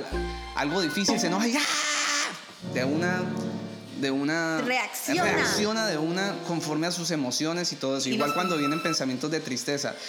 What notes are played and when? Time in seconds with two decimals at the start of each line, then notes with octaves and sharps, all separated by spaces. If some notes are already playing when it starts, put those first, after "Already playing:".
0.12 A#1 F4 G5 C6 G6
0.69 F#6
1.08 A3 A#3 C#4 D4 F5 A6
2.63 A2 D3 F3 F#3 A3 A#3
5.11 E2 G2 C#3 E3 F#3
5.72 E3 F4
8.20 E6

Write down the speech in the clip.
algo difícil se enoja y ¡ah! de una de una reacciona. reacciona de una conforme a sus emociones y todo eso. Igual cuando vienen pensamientos de tristeza.